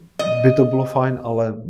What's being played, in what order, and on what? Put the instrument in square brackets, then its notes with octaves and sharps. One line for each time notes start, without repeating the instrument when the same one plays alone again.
[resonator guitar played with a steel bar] D#5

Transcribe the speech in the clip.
by to bylo fajn, ale